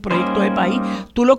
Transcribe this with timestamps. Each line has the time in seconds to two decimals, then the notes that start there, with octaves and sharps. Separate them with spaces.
0.11 G3 A#3 C#4 D#4 C5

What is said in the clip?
proyecto de país. Tú lo